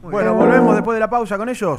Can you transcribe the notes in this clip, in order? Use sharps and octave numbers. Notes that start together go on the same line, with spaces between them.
A3
F3 A#3 B3 D4 A#4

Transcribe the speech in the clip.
Muy Bueno, bien. volvemos después de la pausa con ellos.